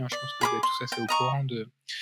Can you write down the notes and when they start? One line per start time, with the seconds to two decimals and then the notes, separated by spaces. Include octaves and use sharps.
0.12 D5
0.41 G#4 B5 D6
0.63 C6
0.92 G5
1.08 D#5 A#5 C#6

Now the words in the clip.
hein. je pense que vous êtes tous assez au courant de